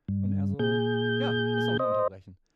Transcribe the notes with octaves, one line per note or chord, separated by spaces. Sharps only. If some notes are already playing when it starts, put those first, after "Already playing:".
G2
A#2 G#4 G6
C5 D#5